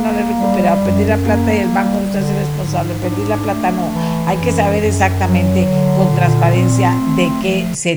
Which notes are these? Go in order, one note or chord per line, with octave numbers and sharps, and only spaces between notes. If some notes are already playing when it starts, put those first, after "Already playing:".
Already playing: A#3
G3
F#2
A#3
G3
D3
G#2
D4
A3
E3
F#2
F#2
F#3
D3
A#2
C4
A3
F3